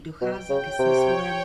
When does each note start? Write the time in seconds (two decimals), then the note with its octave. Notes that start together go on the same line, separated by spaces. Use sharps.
0.20 B2 G5
0.50 C#3
0.79 C3 C#5
1.08 C#5